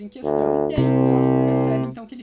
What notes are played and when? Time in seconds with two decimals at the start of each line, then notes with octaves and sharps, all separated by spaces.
0.23 D2
0.78 C2 C3